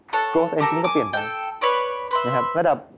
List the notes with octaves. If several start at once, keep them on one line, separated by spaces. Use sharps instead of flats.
A4 C#5 F#5
G4 A4 A#4
G#5 D6
A4 G5
B4 C#5 D5
B4 C5 E5